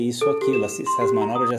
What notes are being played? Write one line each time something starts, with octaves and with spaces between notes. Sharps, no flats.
A4
G4
E7
C6
G4
A#5
D#6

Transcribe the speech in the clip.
isso ou aquilo. Essas manobras já